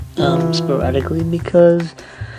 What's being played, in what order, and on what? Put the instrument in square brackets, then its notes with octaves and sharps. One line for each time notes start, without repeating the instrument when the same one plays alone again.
[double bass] E3 [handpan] F4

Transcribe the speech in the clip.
um, sporadically, because